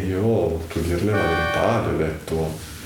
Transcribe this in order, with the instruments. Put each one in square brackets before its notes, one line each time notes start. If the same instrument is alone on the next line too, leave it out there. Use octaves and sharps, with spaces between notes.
[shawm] F#4 [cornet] D5 [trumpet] G5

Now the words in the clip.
Io ho voluto dirle la verità, le ho detto,